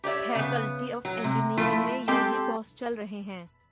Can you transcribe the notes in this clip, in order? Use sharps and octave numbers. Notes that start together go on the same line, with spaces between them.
G4 C#5 D5 E5
C#3 B3
F#3
C3
F3 A3 E4 F4
G#3 C4 G4 A4 G5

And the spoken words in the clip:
फैकल्टी ऑफ़ इंजीनियरिंग में यूजी कोर्स चल रहे हैं।